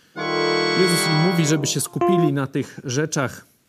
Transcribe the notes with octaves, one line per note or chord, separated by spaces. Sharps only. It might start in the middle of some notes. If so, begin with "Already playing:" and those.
D#3 G3 E4 F4 A4 F#5 C#6
F4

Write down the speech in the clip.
Jezus im mówi, żeby się skupili na tych rzeczach